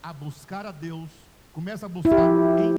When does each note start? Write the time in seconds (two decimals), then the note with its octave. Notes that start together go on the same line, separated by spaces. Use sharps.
2.05 E4
2.12 G4
2.18 F3